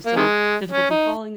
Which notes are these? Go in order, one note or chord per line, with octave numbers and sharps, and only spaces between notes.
A#3
C3 D#3 G#3
C#4
D#4